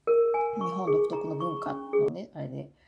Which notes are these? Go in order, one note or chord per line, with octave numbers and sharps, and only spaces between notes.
A#4
G#5
C#6
G#4
A#5
C#6
C#4
G#4